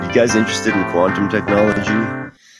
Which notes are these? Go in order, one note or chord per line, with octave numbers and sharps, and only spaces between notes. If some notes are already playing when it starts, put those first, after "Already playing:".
Already playing: G2 G3 C4
D5
G2 G3 C4 C5
A4
A2 F3 A3 C4 G4
C3 F3 A3 C4
F2 C3 G3 C4 F4
F4
D4
C3 A3 C4 D4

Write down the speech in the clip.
You guys interested in quantum technology?